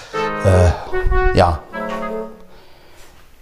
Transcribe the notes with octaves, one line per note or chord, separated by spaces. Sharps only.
G#2 D#3 G#3 D#4 A4
G#4
F#4
F#4
G#2 F#3 A3 E4
E4
F#4
G#4
A4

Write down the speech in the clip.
äh, ja.